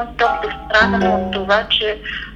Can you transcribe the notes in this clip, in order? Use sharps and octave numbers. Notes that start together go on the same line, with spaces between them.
E5 G5 G#5 C#6 E6 F6
F2 G3 B3 G4 A#5
F#4 G4 A#4 C#5 E5 F#5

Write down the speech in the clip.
топ да страдаме от това, че